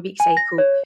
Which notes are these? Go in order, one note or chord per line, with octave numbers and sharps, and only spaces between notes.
G#5
A#6
C#5